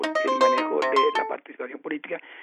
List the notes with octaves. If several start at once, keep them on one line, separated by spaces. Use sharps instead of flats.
D#4
D#5
C5
C5
D#4
C3
C6
A4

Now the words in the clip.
el manejo de la participación política,